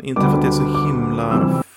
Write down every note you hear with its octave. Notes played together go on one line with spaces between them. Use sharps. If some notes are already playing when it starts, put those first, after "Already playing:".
D2 D3 G3 B3 D6
D6
F2 C3 E3 G3 E6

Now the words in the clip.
Inte för att det är så himla